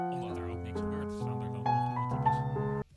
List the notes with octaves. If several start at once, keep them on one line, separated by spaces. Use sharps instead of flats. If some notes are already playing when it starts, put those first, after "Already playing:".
Already playing: F3 F#5
F2
G#3
B2
B2 G#5
B5
C#2
A5
G#3